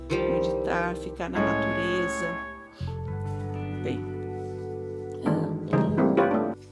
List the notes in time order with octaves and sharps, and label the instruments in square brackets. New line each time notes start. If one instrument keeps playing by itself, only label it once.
[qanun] D#3 F3 G3
[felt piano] A2 G#3 C#4 [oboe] C#5
[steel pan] D#3 E3 G#3 D4
C#3 E3 G3 G#3 D#4
G3 A3 A#3 C4 E4
F4 G4 B4 C#5
A3 D4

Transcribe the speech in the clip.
meditar, ficar na natureza, bem. É, um